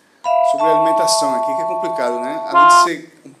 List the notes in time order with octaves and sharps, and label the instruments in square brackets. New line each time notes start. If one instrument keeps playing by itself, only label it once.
[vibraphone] E5 F5 B5
E5 A5 C#6
[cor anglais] F4